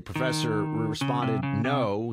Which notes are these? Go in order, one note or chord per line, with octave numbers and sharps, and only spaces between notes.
D#3
C#3
C3
C#3
C3